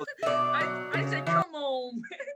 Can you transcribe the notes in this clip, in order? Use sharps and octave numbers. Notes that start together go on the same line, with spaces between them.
E5
B2 D5
F#3
C#3
E3